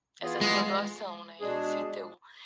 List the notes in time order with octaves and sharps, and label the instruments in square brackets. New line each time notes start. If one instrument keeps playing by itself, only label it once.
[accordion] E3 B3 F4 G#4
[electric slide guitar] G#3
[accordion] B2 G#3 D4 G#4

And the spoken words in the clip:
essa tua doação, né? Esse teu,